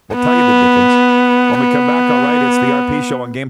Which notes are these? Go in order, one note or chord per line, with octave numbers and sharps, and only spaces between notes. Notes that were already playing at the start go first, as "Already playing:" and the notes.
B3
B3